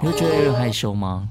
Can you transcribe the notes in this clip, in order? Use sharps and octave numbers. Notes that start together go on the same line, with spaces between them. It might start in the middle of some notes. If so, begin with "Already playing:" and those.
D4
G#4
B3
D4
G#3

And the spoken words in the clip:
你会觉得有点害羞吗？